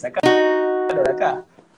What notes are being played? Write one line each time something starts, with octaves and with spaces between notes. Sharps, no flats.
D#4 F#4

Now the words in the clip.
Sacalo de acá.